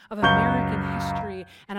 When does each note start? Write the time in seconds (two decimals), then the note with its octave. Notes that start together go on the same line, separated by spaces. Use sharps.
0.22 C#2 F#2 C#6 G6 G7